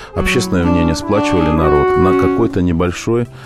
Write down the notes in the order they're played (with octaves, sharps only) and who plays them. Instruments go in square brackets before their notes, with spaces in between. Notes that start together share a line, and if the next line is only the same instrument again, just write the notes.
[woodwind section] G#4
[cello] F#3 [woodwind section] F#4
[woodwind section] E4
B3
[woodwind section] C#4 [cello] D4
[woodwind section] C#4
D4
E4
[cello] D4 [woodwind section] F#4
[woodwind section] G#4
E4
F#4
[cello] C#4